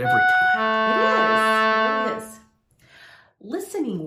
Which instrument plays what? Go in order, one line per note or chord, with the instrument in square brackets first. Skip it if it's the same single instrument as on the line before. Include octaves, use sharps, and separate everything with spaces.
[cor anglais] F#5
A3